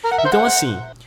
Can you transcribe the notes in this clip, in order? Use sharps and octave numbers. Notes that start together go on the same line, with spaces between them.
A#4
F#5
E5
C5
F#5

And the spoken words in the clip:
Então, assim,